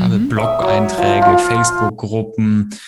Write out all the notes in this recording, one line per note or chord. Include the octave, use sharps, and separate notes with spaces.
E5 D#6
F#3
F3
F4